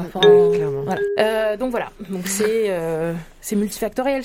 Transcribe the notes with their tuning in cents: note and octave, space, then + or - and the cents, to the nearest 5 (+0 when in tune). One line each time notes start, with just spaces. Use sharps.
G#4 +0
G#4 -45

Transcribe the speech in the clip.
Enfin, Ouais, clairement. voilà. Euh, donc voilà. Donc c'est euh, c'est multifactoriel.